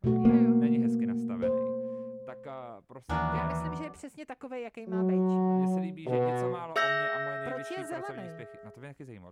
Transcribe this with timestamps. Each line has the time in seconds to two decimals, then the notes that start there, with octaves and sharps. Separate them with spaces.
0.04 B2 A3 F#4
0.25 A#3 B3
1.42 C5
3.09 D#2 E3 F#3 B3 D4 A#4 F#5 G#5
4.88 F#3
6.07 B2
6.76 G#4 E5 E6 G6 A#6